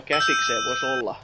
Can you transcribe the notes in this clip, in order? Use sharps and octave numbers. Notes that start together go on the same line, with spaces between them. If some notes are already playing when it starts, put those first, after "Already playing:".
E6
G6
D#7